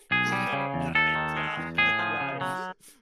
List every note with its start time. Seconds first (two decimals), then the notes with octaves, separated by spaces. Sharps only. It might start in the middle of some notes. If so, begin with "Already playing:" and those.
0.11 B1 G#4
0.32 G3
0.53 C#3
0.74 E2
0.95 D#2 A4
1.15 D#3
1.37 G#3
1.57 E2
1.78 A2 G#4
1.99 F3
2.21 C#3
2.41 F#3